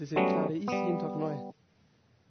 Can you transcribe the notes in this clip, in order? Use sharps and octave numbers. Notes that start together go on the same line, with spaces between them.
F#3 G3 A3 B3 C#4 F#4
G3 B3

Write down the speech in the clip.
diese Gnade ist jeden Tag neu.